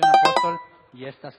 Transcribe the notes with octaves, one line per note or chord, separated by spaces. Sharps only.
G5
G5
C5
B5